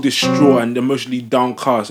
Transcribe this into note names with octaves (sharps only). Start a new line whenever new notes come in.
C3 F#3 C4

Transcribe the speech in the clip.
distraught and emotionally downcast.